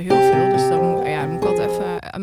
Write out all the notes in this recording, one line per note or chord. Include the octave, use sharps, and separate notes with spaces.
C3 G4
C3
C3
F2
B3
C3
F3 G#4
F2